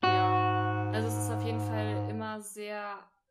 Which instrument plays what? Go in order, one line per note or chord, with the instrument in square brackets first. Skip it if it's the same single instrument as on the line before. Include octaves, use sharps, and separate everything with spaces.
[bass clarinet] G#2 [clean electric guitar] F#4